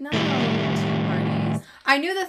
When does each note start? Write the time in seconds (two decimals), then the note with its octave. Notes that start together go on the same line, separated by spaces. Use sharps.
0.13 A2 D#3 G3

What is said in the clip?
Like themed tea parties. I knew the